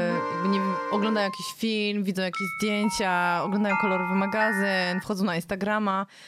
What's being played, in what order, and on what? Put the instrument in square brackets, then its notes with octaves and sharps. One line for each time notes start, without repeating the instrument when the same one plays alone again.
[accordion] D4 A#4 C5 [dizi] C6
[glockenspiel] E6 C#7
A#5
G#5
A5 A#5 D6 F6 C7 D#7
F#6 A6 A#6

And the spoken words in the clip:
Mhm. nie, oglądają jakiś film, widzą jakieś zdjęcia, oglądają kolorowy magazyn, wchodzą na Instagrama